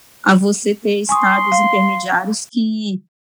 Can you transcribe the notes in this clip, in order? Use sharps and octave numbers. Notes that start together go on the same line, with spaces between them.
G#5 C6 C#6 D#6
F5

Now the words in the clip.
a você ter estados intermediários que,